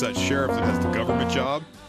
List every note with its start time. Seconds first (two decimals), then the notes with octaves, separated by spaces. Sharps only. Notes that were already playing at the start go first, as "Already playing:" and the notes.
Already playing: B3
0.16 F#2
0.39 F#2
0.49 A#3
0.62 F2 B3
0.85 F3
1.09 F2 A#3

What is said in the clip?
that sheriff that has the government job.